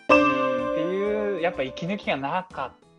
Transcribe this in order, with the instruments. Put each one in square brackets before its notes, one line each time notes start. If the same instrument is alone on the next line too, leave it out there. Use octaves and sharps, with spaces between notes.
[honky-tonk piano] D4 C5 D6 E7